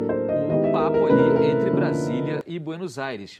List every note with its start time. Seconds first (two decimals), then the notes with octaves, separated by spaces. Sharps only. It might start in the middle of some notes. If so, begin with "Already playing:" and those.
Already playing: A2 F#3 A#3 D4 A4 A#4
0.09 C5
0.29 D#5
0.49 D#3 G#3 B3 E4 G4 D#5
0.64 E5
0.79 A#4
0.94 A#4
1.09 C3 E3 A3 C#4 B4
1.19 A#4
1.26 A4
1.36 A#4
1.70 D3 F3 A#3 C#4 E4